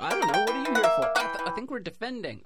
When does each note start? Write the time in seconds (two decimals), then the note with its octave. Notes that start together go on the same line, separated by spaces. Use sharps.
0.10 A#3 G5
0.22 A#5
0.28 A#3
0.34 G5
0.47 E3 G5
0.65 E3
0.75 F#5
0.83 A#3 E5
1.02 A#3
1.16 F#5
1.20 E3 G5
1.39 E3